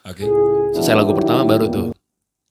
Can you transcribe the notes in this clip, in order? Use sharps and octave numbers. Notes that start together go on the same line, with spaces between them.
C#2 A2 G#4
E3 F#3 B3 D4 E4 F#4
D#3 F#3 D4 E4 G4
E2 A#2 C#3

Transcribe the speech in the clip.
Oke. Selesai lagu pertama baru tuh.